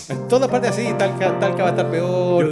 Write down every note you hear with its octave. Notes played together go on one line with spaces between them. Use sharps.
C3 G3 A#3 C5
C3 G3 A#3 D#5
D5
C3 F3 A#3 D5
C3 F3 A#3 D5
C5
C3 F3 A3 D5
D5
C3 F3 A3
F4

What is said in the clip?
En todas partes así. Talca, Talca va a estar peor.